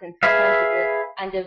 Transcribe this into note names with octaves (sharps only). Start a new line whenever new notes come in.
G#4 B4 E5 F5